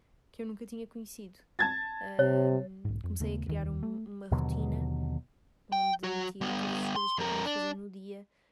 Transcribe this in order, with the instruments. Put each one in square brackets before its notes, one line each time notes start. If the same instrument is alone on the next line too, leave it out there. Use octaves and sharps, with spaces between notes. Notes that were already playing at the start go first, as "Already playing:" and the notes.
[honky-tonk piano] A5 G#6 A6
[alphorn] C3 [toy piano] C#5
[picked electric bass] B1 G#2
F2
D#2 C#3 A3 B3
F1 D#2 D#3
A3
[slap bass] D#2 B2 D3 F#3
[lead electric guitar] G5
F#3 F#4
G3 B3
C6
F2 A#4
D4